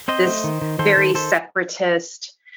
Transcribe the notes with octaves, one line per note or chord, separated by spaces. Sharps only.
C4 C5 D#5
A3
D#3
D#3
D#3 A4 C5
D#3
D#3 A4 C5